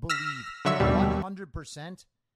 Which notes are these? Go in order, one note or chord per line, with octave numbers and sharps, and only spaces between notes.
E6 F6 A#6 B6
D3 F#3 E5 C#6 E6
D#2 B2 G3